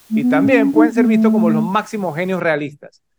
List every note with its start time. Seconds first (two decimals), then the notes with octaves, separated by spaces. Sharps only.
0.11 A3
0.22 B3
0.32 C#4
0.75 D#4
0.95 B3
1.06 A3